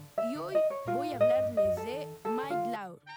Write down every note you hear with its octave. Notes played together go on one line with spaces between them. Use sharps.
E5
D#5
C#5
F4
D#5
D#5
A4
A4
F4